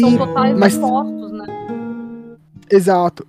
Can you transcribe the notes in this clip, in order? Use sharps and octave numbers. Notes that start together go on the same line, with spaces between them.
E3
A3
D#4
G#4
A#3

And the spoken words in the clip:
são totais mas, opostos, né? Exato.